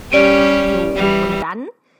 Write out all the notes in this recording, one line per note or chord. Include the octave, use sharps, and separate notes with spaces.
G3 C#4 G4 D5 D7 D#7
E3 G3